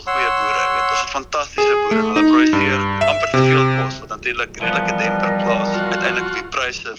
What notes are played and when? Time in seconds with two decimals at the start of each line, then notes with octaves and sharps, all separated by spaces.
0.07 C#5 F#5 C6 E6
1.58 G#4
1.91 A3
2.16 D#4
2.53 G2
3.01 E5
3.34 C3
4.60 E3 F3 G3 B3 A#4 D#5
5.74 F4 F#4